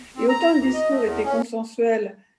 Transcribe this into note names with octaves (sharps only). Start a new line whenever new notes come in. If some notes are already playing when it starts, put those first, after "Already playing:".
C4
A#5
D2
D#5
A3
E2
C#4